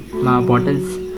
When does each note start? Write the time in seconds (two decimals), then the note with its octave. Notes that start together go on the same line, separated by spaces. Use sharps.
0.13 A3 F#4
0.28 F#3
0.43 F#3
0.58 F#3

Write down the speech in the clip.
बॉटल्स